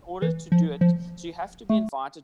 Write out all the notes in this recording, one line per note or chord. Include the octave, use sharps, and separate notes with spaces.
E3
F3
F3
A3